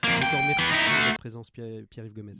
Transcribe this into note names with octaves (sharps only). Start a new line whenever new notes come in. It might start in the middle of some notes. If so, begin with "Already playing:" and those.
F2 A#3
G5
E3 B3
D#4 E4
A3 F#4